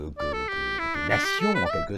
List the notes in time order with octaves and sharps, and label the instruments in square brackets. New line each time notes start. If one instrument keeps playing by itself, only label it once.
[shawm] D5
A4
G4
E4
D4
D4
G4
A4
B4
D5
E5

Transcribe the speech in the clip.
nation, en quelque